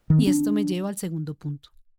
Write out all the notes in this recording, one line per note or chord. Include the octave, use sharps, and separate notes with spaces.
D#3
C4
D4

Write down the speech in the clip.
Y esto me lleva al segundo punto.